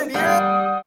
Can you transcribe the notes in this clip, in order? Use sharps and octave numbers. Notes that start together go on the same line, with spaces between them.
G3 F#5 D#6 G6 C7